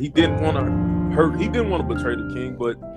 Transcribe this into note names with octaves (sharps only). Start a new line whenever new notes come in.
F2 G#2 C3 D4 C5 G#5
D#2 F3 D4
D4 F6